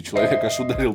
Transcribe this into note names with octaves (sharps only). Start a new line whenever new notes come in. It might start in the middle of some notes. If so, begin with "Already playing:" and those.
C5 D#5 E5 C7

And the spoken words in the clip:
человек аж ударил